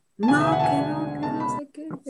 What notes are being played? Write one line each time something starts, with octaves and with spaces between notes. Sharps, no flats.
A5
E1 D2 C#3 E3 G#5
E5
G#5
F#5
A5
G#5
D2 D3 G#3 D4
C#2 B2 G#3 C#4 A5
B5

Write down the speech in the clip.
No, que no, que no sé qué,